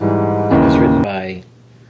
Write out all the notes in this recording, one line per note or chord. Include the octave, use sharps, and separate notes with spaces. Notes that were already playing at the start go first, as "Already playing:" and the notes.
Already playing: G#2 E3 G3
D#2 C#3 E3